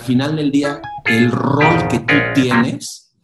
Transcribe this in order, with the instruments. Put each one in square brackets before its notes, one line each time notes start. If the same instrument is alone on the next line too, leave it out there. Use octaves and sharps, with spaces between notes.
[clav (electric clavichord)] E4
G#5
F4 G#4 A4
G#1 F2 B2 D#3 G4
A#1 G#3 C#4 F4 A#4 F#5
C3 F#3 G3 A#3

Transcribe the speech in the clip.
final del día el rol que tú tienes